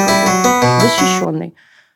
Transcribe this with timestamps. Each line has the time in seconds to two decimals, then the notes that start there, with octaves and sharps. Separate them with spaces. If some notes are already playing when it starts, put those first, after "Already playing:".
Already playing: G3
0.08 E4
0.26 F#3
0.44 B3
0.62 B2
0.80 E4
0.98 F#3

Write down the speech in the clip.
как будто, защищенной